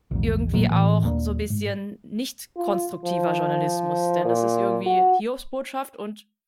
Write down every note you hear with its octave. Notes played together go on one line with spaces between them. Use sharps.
A#1 E2 G#2
A#1 A#2 F#3 A#3
A2 E3
D#1 A#3 D4
G#2
F4
F3
A#2
F#4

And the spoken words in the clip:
irgendwie auch so ein bisschen nicht konstruktiver Journalismus, denn das ist irgendwie Hiobsbotschaft und